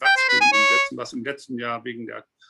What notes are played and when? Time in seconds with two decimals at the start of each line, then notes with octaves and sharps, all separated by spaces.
0.05 G5
0.17 C5
0.29 B4
0.40 G#5
0.52 C#5